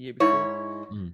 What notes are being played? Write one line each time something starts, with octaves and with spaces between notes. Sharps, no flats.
G#2 E4 C#5